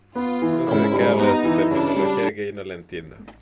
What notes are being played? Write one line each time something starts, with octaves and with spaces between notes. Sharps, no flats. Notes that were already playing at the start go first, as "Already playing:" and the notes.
B3 F4
E3
C#3 E4
G3
B3 D#4
E3
C#3 D4
G3